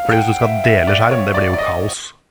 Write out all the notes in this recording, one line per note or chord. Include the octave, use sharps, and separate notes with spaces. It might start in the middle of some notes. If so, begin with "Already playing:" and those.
Already playing: F5
G5
F#5
E5
E5
D5
C#5
D5
D5
D#5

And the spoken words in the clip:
Fordi hvis du skal dele skjerm, det blir jo kaos.